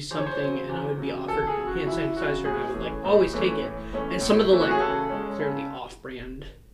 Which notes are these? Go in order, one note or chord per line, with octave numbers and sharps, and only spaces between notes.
E2 C5
C#5
C5
C#3 F#3
E2
C#3 F#3
E2 A4
G#4
C#3 F#3
F#4
E2 E4
C#3 F#3 F#4
A2 G#4
E3 A3 C#4
A2
E3 A3 C#4
A2
E3 A3 C#4
A2
E3 A3 C#4 E4
F#4
G#4
C#3 A4
G#3 C#4
C#3